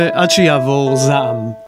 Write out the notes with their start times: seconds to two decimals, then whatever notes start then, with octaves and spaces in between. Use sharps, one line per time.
0.01 E4
0.86 A3